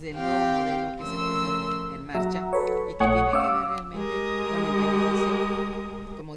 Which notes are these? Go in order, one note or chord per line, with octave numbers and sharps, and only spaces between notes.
C4 G4 F5 G5
C#3 F3 A3 A#4 C6 E6
F#3 E5 A#5
A4 B4 C#5
A#1 A3 C#5 F#5 D#6
C#4 C#5 F5 D6 E6
G#3 G4 A#4 D#6